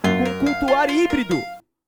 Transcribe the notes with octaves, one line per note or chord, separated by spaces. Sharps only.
F#2 F4
A#4
F5
F4
F4
A#4
F5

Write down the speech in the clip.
com cultuar híbrido.